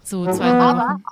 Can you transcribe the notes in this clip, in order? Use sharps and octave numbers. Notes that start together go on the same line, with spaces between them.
F#3
A2
G2
B3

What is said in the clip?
so zwei, drei Aber, Wochen.